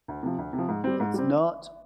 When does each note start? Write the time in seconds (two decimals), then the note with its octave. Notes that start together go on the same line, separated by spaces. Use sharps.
0.08 D2
0.23 C3 F3
0.38 D2
0.53 C3
0.58 F3
0.68 G#2
0.84 G3 C4
1.00 G#2
1.14 G3 C4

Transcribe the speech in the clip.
it's not